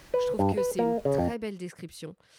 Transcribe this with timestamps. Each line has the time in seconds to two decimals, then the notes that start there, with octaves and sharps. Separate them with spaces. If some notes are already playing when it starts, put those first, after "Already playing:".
0.14 B4
0.39 G2
0.58 B4
0.79 A#3
1.05 C#3
1.18 F2